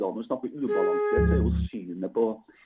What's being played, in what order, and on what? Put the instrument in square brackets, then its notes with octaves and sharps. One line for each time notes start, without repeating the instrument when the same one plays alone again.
[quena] G#4
[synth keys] D2 G#2 F3